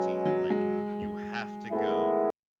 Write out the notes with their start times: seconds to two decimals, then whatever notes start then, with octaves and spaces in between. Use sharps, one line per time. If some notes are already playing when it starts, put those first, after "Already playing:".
Already playing: B2 F#3 G#3 C#4
0.25 F#3
0.50 G#3
1.72 D#3 G#3 A3 B3 E4